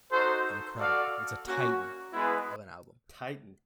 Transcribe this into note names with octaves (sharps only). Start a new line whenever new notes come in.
D#4 F#4 A4 C5
F#4 A4 D5 F5
A#3 C#4 F#4
G#3 B3 E4 G#4 B4